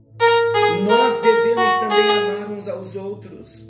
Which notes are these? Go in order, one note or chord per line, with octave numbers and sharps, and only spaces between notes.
A#4
G#4
A#4
A#4
F#4
G#4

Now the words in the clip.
nós devemos também amar uns aos outros.